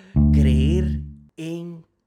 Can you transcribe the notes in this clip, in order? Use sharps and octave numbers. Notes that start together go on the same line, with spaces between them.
D2